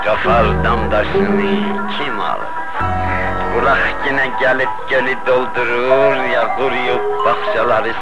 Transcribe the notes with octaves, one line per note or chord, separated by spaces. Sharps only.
C#2 D#3 F#3
G3 G#3
F1 F#2 G3 E4 C#5 D#5 F#5 E6
C5
E5
D5
F#5
F#5
G#4
C6
D#5
A#4